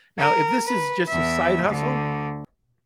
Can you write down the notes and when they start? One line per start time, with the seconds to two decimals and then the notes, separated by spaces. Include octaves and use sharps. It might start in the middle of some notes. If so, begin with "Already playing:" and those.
0.19 A#4
0.66 B4
1.08 E2 E5
1.65 D2 D3